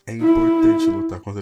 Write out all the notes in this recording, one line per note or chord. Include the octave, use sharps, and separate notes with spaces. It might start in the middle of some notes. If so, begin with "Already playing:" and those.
E4